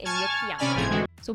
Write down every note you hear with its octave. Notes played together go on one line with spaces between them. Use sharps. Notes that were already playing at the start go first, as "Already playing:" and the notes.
G#5 A5 C#6 F6 G#6 A6
C3 C#4 D5 G#5 B5 F6
G1 A2 F3 C4 G#4 G#6
D3 E3 G#3 F#4